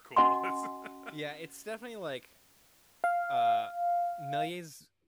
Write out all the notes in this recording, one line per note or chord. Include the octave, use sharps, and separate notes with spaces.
C#4 F#4 D#5 F#5 G#5 C6
F5